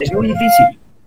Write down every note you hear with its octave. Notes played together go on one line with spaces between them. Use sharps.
F5
C5
C#5
C5
F5